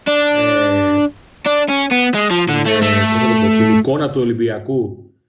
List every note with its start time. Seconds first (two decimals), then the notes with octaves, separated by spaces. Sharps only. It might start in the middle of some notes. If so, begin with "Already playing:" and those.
0.08 D4
1.46 D4
1.69 C#4
1.91 B3
2.15 G#3
2.31 F3
2.49 D3
2.66 A3
2.82 A3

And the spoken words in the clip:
ε, την, ε, πώς να το πω, την εικόνα του Ολυμπιακού